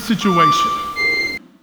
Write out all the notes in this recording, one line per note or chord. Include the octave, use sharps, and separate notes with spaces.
D6
C7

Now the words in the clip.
situation.